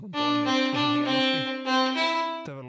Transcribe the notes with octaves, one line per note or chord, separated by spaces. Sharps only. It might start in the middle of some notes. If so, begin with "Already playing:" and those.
D4
C4
D4
C4
C4
E4